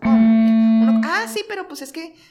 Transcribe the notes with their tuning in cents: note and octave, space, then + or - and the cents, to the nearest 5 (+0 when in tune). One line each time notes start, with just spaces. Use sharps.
A3 +30